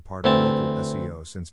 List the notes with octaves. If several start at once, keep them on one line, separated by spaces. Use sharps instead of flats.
D2 E3 C4 A5